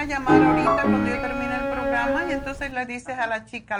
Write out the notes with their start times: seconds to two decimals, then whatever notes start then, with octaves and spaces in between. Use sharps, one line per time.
0.27 F2 D#3 G#4
0.64 C#4 E5 C#6
0.84 G#2 C#4
1.14 C#7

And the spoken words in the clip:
a llamar ahorita cuando yo termine el programa y entonces le dices a la chica